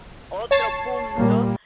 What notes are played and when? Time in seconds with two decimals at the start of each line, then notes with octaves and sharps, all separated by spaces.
0.51 C#5 A5 C7
1.15 A#2 G3 A#3